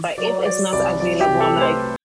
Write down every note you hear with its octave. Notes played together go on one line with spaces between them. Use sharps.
F#3 D5
F#3 D5
C2 D5
F#3 D5
G4
C3
A4
A3 B4
C5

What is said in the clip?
But if it's not available, I'm like,